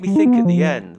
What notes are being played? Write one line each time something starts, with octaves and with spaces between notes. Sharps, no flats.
G3
D#4
B3
A#3
F3